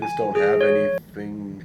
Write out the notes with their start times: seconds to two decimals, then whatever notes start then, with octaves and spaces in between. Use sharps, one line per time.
0.02 G#5
0.35 G#4
0.61 C#5